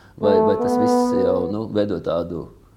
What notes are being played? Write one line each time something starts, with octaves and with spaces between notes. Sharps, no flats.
A3
B3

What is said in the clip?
vai, vai tas viss jau nu, veido tādu